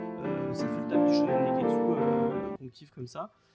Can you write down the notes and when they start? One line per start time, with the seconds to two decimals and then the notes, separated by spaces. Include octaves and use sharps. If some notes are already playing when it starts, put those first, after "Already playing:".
Already playing: F3 A3 E4
0.24 E3 G3 D4
0.59 A#2 A3 D4
0.92 A#2 F3 A#3 D4
1.27 C3 F3 A3 C4 E4
1.61 E3 G3 A#3 D4 A4
1.97 G2 D3 G3 A#3 C4
2.31 A2 G3 D4 G4